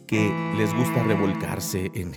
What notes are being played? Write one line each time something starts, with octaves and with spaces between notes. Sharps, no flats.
E3 A3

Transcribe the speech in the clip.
que les gusta revolcarse en